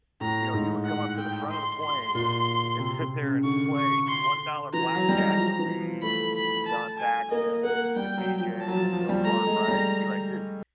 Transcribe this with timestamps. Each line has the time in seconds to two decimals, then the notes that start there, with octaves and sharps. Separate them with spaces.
0.21 A2 A#5
0.54 G#2
0.85 F#5
1.18 G5
1.50 C6
1.83 C6
2.15 A#2
2.79 C3
3.01 C3
3.22 C#3
3.44 D3 C#6
3.76 C#6
4.08 C6
4.73 E3 A#5
4.95 F#3
5.09 G3
5.16 G#3
5.38 F3
5.59 E3
5.80 F3
6.02 A3 B5
6.35 B5
6.67 A5
6.99 G#5
7.31 A#3 D#5
7.64 A#3 F#5
7.96 G3 G5
8.18 F#3
8.39 F3
8.61 A5
8.68 F#3
8.76 F3
8.93 F3
9.09 G3
9.25 A3 A#5
9.47 G#3
9.68 G3